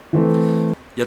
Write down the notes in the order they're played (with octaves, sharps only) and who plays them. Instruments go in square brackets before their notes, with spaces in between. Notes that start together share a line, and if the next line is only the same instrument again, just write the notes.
[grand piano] E3 A3 C4